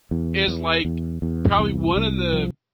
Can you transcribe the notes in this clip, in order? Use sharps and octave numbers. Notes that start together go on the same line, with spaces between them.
E2
E2
E2
E2
C2
C2
F3